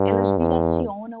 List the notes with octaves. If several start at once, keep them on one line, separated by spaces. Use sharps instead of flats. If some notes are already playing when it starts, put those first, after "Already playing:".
Already playing: G2
E2